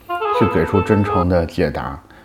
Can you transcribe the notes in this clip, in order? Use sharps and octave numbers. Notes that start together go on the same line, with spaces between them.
F4
A4
G#4
B4
A4
A4
A4
G#4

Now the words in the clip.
去给出真诚的解答。